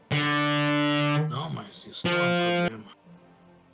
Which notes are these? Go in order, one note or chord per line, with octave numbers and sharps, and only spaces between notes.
D3
F3